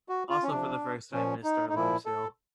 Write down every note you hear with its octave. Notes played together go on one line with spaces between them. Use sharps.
F#4
F4
C#4
C3 F3 D4
A#2 F3 C#4
D#4
D#4
A#2 F3 E4
A4